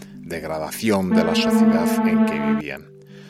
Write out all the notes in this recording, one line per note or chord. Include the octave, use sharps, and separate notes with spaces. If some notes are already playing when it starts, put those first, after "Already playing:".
A3 A#3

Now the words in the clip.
degradación de la sociedad en que vivían.